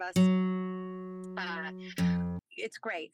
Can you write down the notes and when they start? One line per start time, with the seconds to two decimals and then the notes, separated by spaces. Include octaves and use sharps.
0.16 F#3
1.98 F2